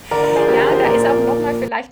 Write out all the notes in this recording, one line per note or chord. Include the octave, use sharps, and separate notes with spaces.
D3 A#4 D5
A#4 D5
F3
G#4 C5
D3 G4 A#4
G#4 C5
F3
G#4 C5
A#2 A#4 D5
F3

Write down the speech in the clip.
Ja, und da ist auch nochmal vielleicht